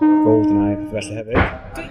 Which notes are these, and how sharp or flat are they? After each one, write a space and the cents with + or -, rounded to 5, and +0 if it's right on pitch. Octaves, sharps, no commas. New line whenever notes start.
D#4 -25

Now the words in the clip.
GoldenEye, felly hefyd.